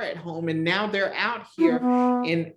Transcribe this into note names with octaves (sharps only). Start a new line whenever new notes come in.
E4
B3
B3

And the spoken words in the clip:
at home and now they're out here and,